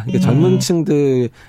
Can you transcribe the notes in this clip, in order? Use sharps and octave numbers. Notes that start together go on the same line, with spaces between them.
F#3
G3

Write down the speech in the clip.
그러니까 젊은 음. 층들이